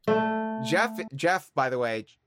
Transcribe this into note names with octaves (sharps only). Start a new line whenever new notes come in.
A3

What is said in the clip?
Jeff, Jeff, by the way,